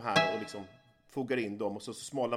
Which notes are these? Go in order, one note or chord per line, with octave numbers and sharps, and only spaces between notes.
E5 G#5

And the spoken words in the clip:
här och liksom fogar in dem och så smalnar